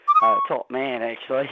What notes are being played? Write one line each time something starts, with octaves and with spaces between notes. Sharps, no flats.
D6
D#6
C#6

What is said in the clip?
uh, top man actually.